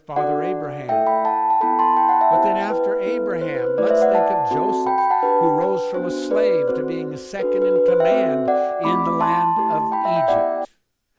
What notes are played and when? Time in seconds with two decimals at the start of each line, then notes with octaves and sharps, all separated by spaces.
0.16 D4 F#4 A4 D5 F#5
0.89 A3 E4 A4 E5 G5
1.06 G5 B5
1.25 F#5 A5
1.50 A5
1.61 B3 E4 A4 G5 B5
1.79 A5 C6
1.97 G5 B5
2.09 F#5 A5
2.21 E5 G5
2.33 B3 E4 G4 C5
2.70 B4
3.06 B3 E4 A4
3.41 C5
3.54 B4
3.66 C5
3.78 A3 E4 G4 B4 D5
3.89 C5 E5
4.02 D5 F#5
4.14 F#5 A5
4.51 C4 F#4 A4
4.86 G5 B5
4.98 G5 B5
5.10 F#5 A5
5.22 D4 G4 B4
5.94 B3 D4 F#4 C5
6.31 B4 D5
6.67 C4 F#4 A4 C5
7.39 D4 F#4 A4 B4
7.62 B4
7.76 B4
7.88 C5
8.00 E5 G5
8.11 C4 F#4 A4
8.48 D5 F#5
8.84 A3 C4 E4 G4 B5 D6
9.21 A5 C6
9.56 A3 E4 G4
9.92 G5 B5
10.04 E5 G5
10.16 E5 G5
10.28 B3 E4 G4 D5 F#5